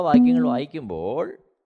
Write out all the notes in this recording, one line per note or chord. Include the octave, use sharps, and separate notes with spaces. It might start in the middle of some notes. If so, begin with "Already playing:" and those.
B3